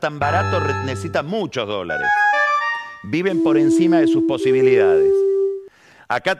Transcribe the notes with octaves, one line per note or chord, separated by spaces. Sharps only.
G2 G#5 A5 E6
F#5
G#5
G#5
D5
D6
A#5
E4
G4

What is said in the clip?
tan barato necesitan muchos dólares. Viven por encima de sus posibilidades. Acá